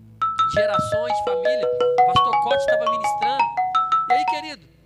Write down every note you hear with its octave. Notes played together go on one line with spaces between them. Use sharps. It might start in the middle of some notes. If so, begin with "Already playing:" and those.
E6
E6
D#5
E6
D#5
G#5
B4
D#5
B4
B4
F#5
C#6
G#5
C#5
D#5
C#6
G#5
G#5
A#5
F#5
E6
E6
F#5
A#5